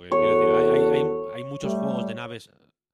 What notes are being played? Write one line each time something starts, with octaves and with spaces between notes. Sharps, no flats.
E2 F#4 A4 C#5
G3 A3